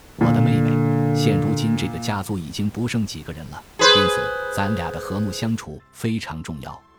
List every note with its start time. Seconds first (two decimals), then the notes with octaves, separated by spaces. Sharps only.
0.21 A#2 D3
3.79 G#4 B4 C5